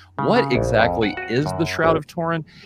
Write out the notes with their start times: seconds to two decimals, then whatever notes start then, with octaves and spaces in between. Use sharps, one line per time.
0.19 C#3
0.36 C#3
0.56 A#1
0.80 F2
1.03 F#5
1.17 F#4
1.46 F#2
1.84 G#1